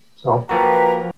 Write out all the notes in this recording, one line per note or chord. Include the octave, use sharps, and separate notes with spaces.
F3 A#3 F#4 B4 G5 A#5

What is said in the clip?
So.